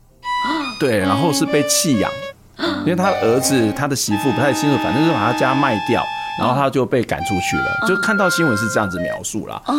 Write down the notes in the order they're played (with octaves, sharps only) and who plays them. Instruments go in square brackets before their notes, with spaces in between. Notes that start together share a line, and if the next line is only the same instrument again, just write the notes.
[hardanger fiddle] B5
D#6
C#4
D5
C#5
[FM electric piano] G2 D4
[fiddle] D5 F#5 [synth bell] D#5 G5
[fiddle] C4 C#4
[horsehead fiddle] D#4 [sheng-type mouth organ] G#5 A5
[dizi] G5
[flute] F6
[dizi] C5
D#5